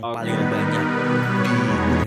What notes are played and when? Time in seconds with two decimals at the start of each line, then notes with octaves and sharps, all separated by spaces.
0.18 D#3 G3 B3 D#4 B4
0.53 A#4
0.88 B2 G3 B3 B4
1.25 C#5
1.60 E2 B2 G#3 B3 D#4